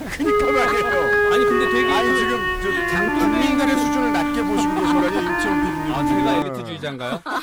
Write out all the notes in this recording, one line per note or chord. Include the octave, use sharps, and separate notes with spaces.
G#4
F#4
F4
D4
D#4
D4
D#4
D#4
F4
D4
D#4
D#4
D4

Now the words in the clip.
그니까 말이에요. 아니 근데 되게 아니 그 지금 저 장돌뱅이 국민들의 같은- 수준을 낮게 보시고 계신 거 아니에요, 임채원 PD님? 아, 제가 엘리트주의자인가요?